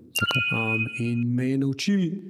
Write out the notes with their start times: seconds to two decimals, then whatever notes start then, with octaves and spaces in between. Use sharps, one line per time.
0.16 F7
0.21 F6
0.27 F#7
0.33 D#7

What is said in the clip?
Tako. Um, in me je naučil